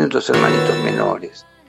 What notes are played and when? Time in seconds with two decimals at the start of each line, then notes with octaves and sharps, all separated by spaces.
0.34 A#2 D#3 B3 F#4 C#5 E6 A6